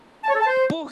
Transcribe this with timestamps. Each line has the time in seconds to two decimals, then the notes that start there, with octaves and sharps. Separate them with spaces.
0.24 A5
0.29 C#5
0.35 A4
0.41 A5
0.47 C5